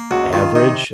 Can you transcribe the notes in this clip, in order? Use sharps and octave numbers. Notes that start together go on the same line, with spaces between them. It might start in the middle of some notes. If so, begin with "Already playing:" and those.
Already playing: A#3
C#2 F#4
D#3 F4
C3 D#4